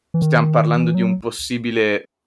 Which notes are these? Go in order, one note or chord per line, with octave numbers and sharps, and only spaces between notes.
E3
D#3
E3
F#3